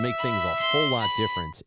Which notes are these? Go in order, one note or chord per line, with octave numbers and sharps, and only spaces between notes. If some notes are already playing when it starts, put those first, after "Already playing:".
Already playing: E5
B5
C6
B5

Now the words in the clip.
make things a whole lot different